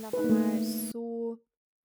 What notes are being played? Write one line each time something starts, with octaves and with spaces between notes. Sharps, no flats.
B4
D#4
A#3
A3